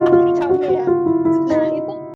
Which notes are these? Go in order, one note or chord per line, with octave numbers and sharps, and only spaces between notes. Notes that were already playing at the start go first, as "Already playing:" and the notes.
Already playing: D#4 F4 F#4
F4
F#4
F#4
F4
E4
E4
D#4